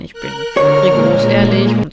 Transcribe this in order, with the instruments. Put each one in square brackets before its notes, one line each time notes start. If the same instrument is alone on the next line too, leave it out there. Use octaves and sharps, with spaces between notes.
[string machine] A#4 F#6
[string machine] D3 A#4 F6 [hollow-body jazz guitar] C#5
[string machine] A#2 G#3 A#3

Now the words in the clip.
ich bin rigoros ehrlich und